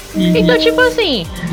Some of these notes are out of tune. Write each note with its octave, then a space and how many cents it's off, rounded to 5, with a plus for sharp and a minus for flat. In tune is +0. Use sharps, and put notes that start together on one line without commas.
D#4 +15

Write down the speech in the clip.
Uhum. Então, tipo assim,